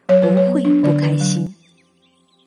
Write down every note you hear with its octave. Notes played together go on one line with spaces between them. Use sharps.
F#3 C#5
B4
F#3
C#5
B3
D4
D3 D5
D3
F#3